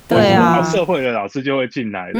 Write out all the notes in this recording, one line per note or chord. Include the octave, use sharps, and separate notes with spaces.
A#2
A2
F3
A#3
F3